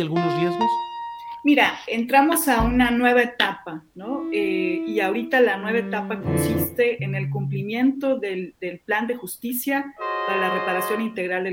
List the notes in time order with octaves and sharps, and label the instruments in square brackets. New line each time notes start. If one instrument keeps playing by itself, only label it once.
[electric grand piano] F4
A#5
[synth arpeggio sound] G#1
[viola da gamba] E4
G3
F2 D3 E3
[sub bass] C#3
[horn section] F4 F#4 G#4 C5 C#5 D#5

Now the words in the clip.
algunos riesgos? Mira, entramos a una nueva etapa, ¿no? Eh, y ahorita la nueva etapa consiste en el cumplimiento del, plan de justicia para la reparación integral de